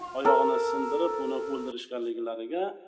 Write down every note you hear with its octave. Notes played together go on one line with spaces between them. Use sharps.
A4 A#4